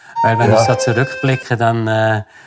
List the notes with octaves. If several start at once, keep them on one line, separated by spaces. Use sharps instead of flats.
A#5
G#5
G5
C5
C5